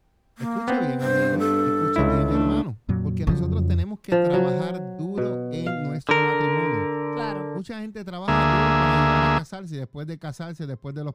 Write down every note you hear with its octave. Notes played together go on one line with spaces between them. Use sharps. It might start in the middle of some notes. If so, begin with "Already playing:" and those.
A#3
B3 C4
G2 C5
A4
C#2 E4
A3 D4
F2 A#2 F#3
F2 C#3 F3 F#3
F3
F#3
B2
F5
D3 A#4
D2 A#3 G#4 E5